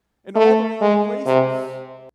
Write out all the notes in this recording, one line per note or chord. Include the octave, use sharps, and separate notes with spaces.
A3
G#3
C3